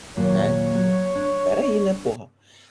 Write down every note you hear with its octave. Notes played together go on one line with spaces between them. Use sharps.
D#2 A#2 F#3 C#5
F#3
D4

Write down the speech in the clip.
né? Peraí, né, porra?